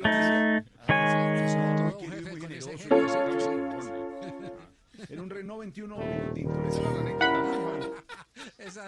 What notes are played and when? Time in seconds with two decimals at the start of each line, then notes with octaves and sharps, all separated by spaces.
0.05 A3 D#4
0.89 D#3 G#3 C#5 G#5
2.91 C#4 F4 A4 C#5
5.97 D#1 A2 C3 A3
6.46 D#3 F3 G3 A#4
6.85 B2 A#5
7.21 C#4 E4 F#5 B5